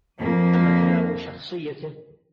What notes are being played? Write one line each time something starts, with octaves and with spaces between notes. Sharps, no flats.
F2 A#3